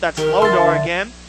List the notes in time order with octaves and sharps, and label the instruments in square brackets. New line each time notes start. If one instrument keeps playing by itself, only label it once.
[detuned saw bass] D#3 [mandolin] G4 [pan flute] A#4
[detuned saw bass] D3 [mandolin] E5 A5 [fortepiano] C6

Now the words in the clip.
That's Lodor again.